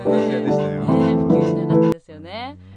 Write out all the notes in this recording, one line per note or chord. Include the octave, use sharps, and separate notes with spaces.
A3 D4 G4 B4
D3 G3 D4
E3 A3 C4
D3 F3 A3 E4 B4
E3 A3 E4 B4